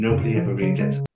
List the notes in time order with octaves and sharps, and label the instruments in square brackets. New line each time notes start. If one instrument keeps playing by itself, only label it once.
[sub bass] F#2 [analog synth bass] C#3
[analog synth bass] C#3
[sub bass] A#2
[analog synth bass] F3
[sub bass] B2
[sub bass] C#3 [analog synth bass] F#3
[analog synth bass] G#3